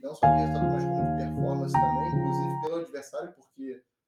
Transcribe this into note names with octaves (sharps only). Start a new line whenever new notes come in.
D#2 F5 G#5
C#3 F3
D#2
C#3 F3
D#2 G5 A#5
C#3 F3